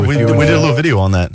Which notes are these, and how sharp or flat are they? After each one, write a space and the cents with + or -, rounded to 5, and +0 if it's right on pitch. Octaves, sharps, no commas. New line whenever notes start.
C#4 +0 A#4 +0 D5 +0